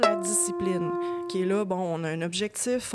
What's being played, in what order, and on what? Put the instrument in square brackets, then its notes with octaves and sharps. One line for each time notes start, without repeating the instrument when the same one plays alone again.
[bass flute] F4 [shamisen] E5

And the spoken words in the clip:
la discipline, qui est là, bon, on a un objectif,